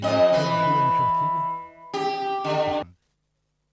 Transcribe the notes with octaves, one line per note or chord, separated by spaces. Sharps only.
F2 D#5
E3 B4
G4
D3